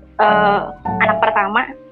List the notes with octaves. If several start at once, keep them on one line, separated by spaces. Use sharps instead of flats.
E5
D3 F#3 A3 D5 F#5
A2 F#3 A3 F#5 A5
E5 G#5
E5 G#5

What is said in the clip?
eh, anak pertama